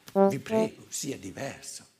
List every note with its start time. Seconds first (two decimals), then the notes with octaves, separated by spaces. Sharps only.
0.16 G3
0.51 A3